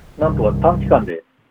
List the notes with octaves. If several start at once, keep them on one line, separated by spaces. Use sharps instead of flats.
G1 C2 D#3